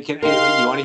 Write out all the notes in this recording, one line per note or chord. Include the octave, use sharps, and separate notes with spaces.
D#4 G4 A#4 F5 C6